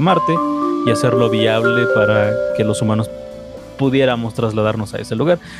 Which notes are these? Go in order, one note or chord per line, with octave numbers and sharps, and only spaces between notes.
D5 C6
D4 D6
F4 D6
D5
G4
D5
G4 F6
C5
D5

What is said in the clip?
Marte y hacerlo viable para que los humanos pudiéramos trasladarnos a ese lugar.